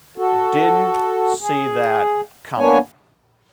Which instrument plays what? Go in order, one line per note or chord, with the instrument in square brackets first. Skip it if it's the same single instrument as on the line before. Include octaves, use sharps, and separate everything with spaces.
[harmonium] F#4 A4
G#4
A#3 B3 D4 C#5 G#5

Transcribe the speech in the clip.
didn't see that coming.